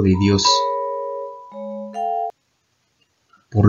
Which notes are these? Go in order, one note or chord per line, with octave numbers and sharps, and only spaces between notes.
A#5 B5
G#4 A#4 C#5 B5
G#3 C#5
A4 F5 G5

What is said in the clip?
de Dios. Por